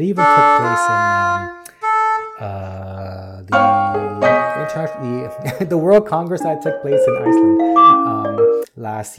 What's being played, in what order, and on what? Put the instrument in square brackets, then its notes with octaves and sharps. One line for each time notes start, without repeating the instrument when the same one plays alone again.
[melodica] D4 A4
F4
A4
[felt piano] C#5 F5 G5 C#6 F6
G#4
C#5 D#5 G#5 D#6 G6 B6
[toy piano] D4
C#5
C5
A4
E4
F5
D6
C#4
D5
A#4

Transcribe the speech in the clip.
even took place in um, uh, the the the World Congress that took place in Iceland um, last